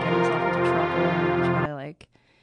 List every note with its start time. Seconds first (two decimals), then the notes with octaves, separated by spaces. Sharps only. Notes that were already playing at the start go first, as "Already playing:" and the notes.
Already playing: F2 C3 F3 F4 A#4
0.54 F2 C3 F3 F4